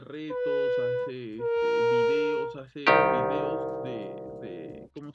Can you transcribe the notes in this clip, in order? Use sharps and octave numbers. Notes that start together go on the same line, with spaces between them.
B4
A#4
C2 D#3 G4